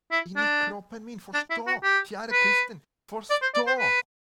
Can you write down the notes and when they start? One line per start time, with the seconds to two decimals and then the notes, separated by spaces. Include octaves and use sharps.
0.11 E4
0.36 D4
1.34 D4
1.50 E4
1.67 F#4
1.83 G4
2.32 B4
3.30 D5
3.42 C5
3.54 D5
3.67 C5
3.79 B4